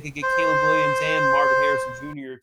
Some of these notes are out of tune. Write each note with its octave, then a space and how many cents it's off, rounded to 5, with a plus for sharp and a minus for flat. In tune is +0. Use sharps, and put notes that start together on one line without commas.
C5 +0